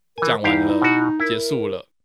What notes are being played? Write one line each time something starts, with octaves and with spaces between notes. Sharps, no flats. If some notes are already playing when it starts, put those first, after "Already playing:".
E3 A#4 G#5
E2 D#4 E4 G4 F5
B2 F#4
E4 A#4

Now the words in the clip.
讲完了，结束了，